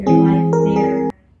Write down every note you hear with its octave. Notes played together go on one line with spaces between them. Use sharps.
E3 G#3 C4 G#4
A#4
G#4